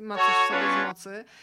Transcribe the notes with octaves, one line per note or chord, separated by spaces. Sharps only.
F#4 A4 C#5
B3 C#4 D4 F4 B4 C#5